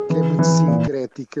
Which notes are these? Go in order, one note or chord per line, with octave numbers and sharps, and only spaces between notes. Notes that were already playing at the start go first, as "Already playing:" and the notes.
Already playing: G#4
E3
E3
A#2